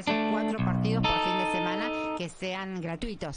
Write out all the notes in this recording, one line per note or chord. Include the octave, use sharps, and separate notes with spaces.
A3 D4
B1
D#4 A4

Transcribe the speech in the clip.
esos cuatro partidos por fin de semana que sean gratuitos.